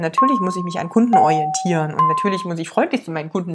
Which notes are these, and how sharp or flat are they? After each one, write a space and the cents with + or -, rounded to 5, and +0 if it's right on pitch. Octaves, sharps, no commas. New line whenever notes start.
C6 +45
F#5 +45
C6 -15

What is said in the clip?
natürlich muss ich mich an Kunden orientieren und natürlich muss ich freundlich zu meinen Kunden